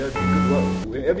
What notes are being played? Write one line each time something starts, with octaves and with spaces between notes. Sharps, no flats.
F#2 A4